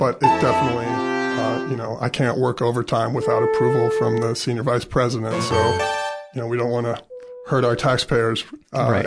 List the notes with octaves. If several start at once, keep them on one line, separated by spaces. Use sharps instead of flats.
F2 E4 A5
C3 F4 G4
A4
A#2 F3 B4 C#5
F#2 A4 G6 C#7
D5 G5 A5
B4